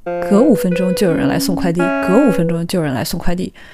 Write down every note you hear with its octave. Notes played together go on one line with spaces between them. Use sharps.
F3
B4
B4 C5
C#4
C#4 E5
B4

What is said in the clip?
隔五分钟就有人来送快递，隔五分钟就有人来送快递，